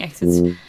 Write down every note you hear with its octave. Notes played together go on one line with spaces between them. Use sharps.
F2